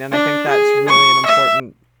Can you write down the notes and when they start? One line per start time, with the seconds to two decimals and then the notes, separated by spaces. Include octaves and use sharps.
0.12 D4
0.49 G#4
0.89 C#6
1.26 E5